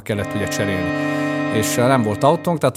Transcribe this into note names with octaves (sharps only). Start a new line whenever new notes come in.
D3 C4 D#5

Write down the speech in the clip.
kellett ugye cserélni. És nem volt autónk, tehát